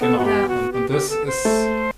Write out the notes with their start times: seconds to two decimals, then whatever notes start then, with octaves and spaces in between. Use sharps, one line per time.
0.01 B3 A4
0.18 F#4
0.25 G4
0.48 F#4
0.72 G4
0.90 G4
1.09 A4
1.27 C5
1.45 A3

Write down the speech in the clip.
genau. Ja. Und, und, das ist,